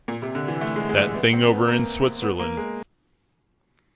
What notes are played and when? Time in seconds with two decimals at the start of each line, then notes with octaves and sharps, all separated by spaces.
0.08 A#2
0.22 C3
0.35 D3
0.48 E3
0.61 A3
0.76 G#3
0.89 G#3
1.15 B3
1.33 C4
1.51 B3
1.68 A#3
2.22 B3
2.40 A#3
2.57 G#3